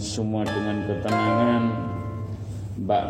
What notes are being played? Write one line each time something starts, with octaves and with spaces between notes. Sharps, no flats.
A4 D5 G#5
E3 F#3 C5 F5
A3 C4 D4